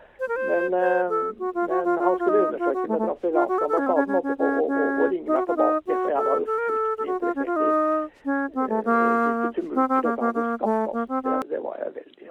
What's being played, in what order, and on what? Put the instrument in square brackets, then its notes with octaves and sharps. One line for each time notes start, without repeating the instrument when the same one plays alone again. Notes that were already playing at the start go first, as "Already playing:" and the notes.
[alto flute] C5
A#4
C5
C5
A4
F#4
F4
F#4
F4
F4
F#4
F4
D#4
F4
F#4
A3
A3
F4
F#4
A4
A4
C#4
C4
C#4
C#4
C#4
C#4
C#4
D#4
F#4
F4
D#4
F#4
A4
A4
A#4
A4
A4
F#4
F4
C#4
F4
D#4
C#4
C4
A3
A#3
C4
C4
A#3
A#3
A#3
A3
A#3
C4
C4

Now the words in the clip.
Men, eh, men han skulle undersøke med den brasilianske ambassaden og, og, og, og, ringe meg tilbake. For jeg var jo fryktelig interessert i hvilke tumulter dette hadde skapt. Altså. Det, det, var jeg veldig.